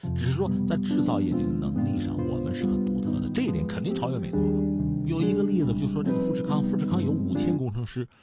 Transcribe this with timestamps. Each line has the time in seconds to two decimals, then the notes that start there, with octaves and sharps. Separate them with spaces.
0.03 F2 C3 F3
0.46 B2 G3 B3
0.89 F3 B3 D4
1.32 B2 G#3 C4 F4
1.75 G2 D#3 B3 D4 F4
2.18 B2 B3 F4 C5
2.61 D3 G3 B3 F4
3.04 G#2 D#3 B3 D#4
3.47 F3 G#3 B3
3.90 F3 C4 G4
4.33 D#2 D#3 G3 D4 G#4
4.76 D2 C3 D#3
5.19 D3 G#3 D4 G#4
5.62 C2 C3 G3
6.05 F3 C4 D#4 B4
6.48 C3 G3 B3 D#4
6.91 G2 F3 G#3 C4
7.34 D3 G3 D4 F4 G#4